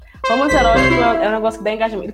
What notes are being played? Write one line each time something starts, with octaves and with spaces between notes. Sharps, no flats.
C5
G#1 C5 B6
C2 C3 C5 C#5 C7
E4